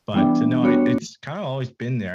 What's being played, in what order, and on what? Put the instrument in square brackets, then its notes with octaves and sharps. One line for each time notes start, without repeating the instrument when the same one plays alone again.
[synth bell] E3 G3 B3 D4
G3 B3 D4 F#4 C#5